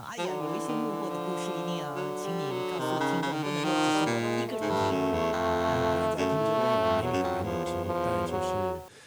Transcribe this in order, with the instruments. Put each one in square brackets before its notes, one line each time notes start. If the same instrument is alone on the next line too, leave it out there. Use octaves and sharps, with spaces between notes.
[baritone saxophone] F3
[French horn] D3 [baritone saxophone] F#3
[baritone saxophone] D#3
E3
D#3
E3
F3
F#3
G3
F#3
[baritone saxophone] C3 [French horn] D#3
[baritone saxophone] C#3
C#3
D#3
D3
[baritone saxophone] D#3 [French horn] F3
[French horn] G3
[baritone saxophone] A#2
[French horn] G#3
A3
[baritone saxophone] G#2
G2
F#2
E2
F2
[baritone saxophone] F#2 [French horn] A3
[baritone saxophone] A2
B2
F#2
F2
[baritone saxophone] E2 [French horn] F#3
[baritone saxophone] F#2
F2
[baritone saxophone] E2 [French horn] F3
[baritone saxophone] E2
[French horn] F3
F#3